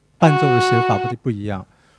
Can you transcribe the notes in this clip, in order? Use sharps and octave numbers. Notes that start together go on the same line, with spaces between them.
F#4